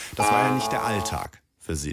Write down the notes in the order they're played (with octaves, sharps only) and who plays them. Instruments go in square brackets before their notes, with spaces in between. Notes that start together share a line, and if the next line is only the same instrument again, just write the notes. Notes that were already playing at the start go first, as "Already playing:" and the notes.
[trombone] G#2 [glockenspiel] G#5
[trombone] A2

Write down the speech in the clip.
Das war ja nicht der Alltag für sie.